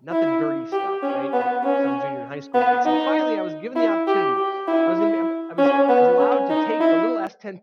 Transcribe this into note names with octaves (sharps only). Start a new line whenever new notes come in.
E4
G4
C#4
B3
C#4
B3
D#4
E4
G4
G4
E4
E4
C#4
B3
C#4
D#4
E4